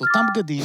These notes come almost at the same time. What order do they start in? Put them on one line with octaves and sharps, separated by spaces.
F6 A6 D6 G5